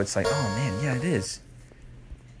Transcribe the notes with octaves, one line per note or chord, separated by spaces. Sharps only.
A#4 C#5 F5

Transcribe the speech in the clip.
it's like, oh man, yeah, it is.